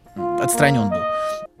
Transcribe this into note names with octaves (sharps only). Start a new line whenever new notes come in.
F4
A#3
D#5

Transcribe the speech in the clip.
отстранен был,